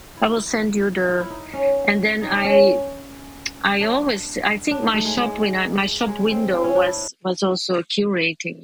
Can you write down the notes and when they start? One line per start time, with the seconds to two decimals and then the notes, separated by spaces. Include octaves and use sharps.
0.17 E4
1.09 F4
1.20 E4
1.30 D#4
1.53 C#4
2.22 D#4
2.32 D4
2.44 C#4
3.80 D4
4.71 D4
4.82 D#4
4.94 A3
5.05 G#3
5.17 G#3
6.07 G#3
6.31 C4
6.53 C4
6.64 C#4
6.75 D4
6.86 E4